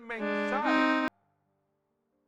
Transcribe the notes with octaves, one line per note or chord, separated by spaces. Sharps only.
G#3 D4
C4 D#4